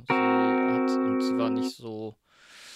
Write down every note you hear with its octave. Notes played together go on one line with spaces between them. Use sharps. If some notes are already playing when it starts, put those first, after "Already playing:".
C4 F#4 A#4